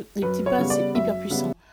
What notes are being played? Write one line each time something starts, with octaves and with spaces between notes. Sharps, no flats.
F#2 B4
C#5
C#3 G3 B3
D5
F#2 E5
C#3 G3 B3